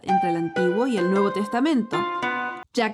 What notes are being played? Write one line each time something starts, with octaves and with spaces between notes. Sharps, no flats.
G5
B4
C5
C5
F4
B3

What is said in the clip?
entre el Antiguo y el Nuevo Testamento, ya